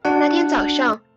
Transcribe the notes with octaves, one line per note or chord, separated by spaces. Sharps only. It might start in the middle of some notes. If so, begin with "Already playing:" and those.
D4 F#4 F#5